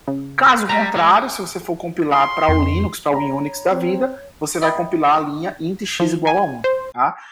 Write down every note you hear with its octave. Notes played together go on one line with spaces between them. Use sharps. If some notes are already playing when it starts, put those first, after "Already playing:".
C#3
G3 A#5
G#3
C6
F2
C#5 A#5 B5
C4
D#5 E5 G5 B5 D#6 A6
F3
G#5
C5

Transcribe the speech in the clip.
Caso contrário, se você for compilar para o Linux, para o Unix da vida, você vai compilar a linha int x igual a 1. Tá?